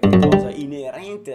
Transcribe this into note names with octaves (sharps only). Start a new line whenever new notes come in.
G2
F#2
D3
G3